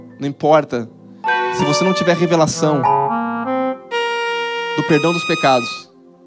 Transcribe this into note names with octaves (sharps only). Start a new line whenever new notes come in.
F#4 B4 A5 G6
D5 A#5
E3
C#3 G#5 A5 B5
A#3
C4
A#4
D#6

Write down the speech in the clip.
não importa, se você não tiver revelação, do perdão dos pecados,